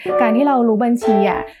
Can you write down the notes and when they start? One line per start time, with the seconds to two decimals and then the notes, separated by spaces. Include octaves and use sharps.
0.06 F#4 D5
1.01 A4 E5 G5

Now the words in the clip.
การที่เรารู้บัญชีอะ